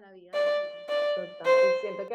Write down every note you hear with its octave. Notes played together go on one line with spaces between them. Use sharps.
D5
D5
C5